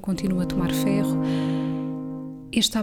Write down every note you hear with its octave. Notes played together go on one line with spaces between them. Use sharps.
D#3 C4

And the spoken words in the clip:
continuo a tomar ferro. Esta